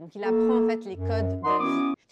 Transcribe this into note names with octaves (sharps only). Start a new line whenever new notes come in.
A#3 A4
F#2
D#4 A#4 D5 D#5 F#5 C6
B3 C#4 E4 F#4 D6 D#6